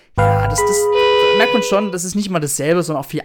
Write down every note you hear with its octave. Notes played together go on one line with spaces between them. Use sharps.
G#1 B4 F5 G5
G#4 B5
B4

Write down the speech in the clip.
ja, das, das, das merkt man schon, das ist nicht immer dasselbe, sondern auch viel